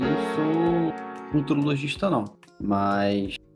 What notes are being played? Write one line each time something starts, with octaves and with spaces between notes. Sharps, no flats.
F#3 A3 C#4 F#4 G#4 A#4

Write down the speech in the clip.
não sou futurologista, não. Mas